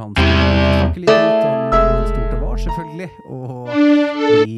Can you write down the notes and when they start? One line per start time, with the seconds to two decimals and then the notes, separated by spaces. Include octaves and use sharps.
0.17 E2 C3 G3
1.07 A3 E4 G#4 D5
1.72 F1 G#3 E5 E6
2.69 A#5
3.64 D4
4.13 A4